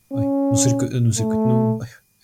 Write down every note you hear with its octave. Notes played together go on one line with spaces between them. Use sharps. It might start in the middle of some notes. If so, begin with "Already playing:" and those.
C#4
A3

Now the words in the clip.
ai, no circuito. No circuito no, ai,